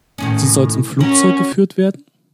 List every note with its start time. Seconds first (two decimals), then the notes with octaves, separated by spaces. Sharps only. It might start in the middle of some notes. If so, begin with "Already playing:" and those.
0.18 A2 D#3 C#4
1.00 C#4 F#4 A#4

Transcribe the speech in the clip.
sie soll zum Flugzeug geführt werden.